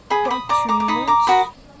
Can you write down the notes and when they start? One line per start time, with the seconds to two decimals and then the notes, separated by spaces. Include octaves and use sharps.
0.10 G#4 B5 D#6
0.25 D6
0.30 B5 D#6
0.49 D5 A#5 D6
0.69 A#5 D6
0.80 D6
0.88 D#4 B5 D#6
1.07 A#5 D6
1.27 F#4 A#4 B5 D#6